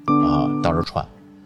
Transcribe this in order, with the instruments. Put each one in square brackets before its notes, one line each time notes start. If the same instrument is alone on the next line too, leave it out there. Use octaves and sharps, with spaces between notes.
[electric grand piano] D3 B3 D4 D6